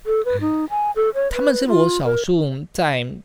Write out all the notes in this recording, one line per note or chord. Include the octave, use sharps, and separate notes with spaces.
A4
B4
D#4
G#5
A4
C#5
B4
F4
A#4